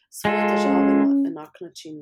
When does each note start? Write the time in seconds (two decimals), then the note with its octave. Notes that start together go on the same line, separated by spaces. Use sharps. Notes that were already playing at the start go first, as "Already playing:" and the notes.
0.25 G#3 F4 A4
0.66 C#4